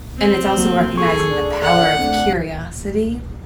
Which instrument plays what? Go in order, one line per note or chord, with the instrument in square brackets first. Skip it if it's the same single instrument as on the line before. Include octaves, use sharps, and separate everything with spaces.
[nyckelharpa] C4
[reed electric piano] F#3 A#3 F#4 [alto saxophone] A3
[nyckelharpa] G#4 [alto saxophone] A4 [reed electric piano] C#6
[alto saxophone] D4
[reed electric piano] A4 [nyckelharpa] F#5
[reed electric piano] A3 C4 [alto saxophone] D4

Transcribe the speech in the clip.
and it's also recognizing the power of curiosity.